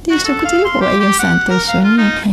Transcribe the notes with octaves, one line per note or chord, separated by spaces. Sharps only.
F#4
A4
F5
C6
G4
G4
F#5
A#4
F5
F4
D#4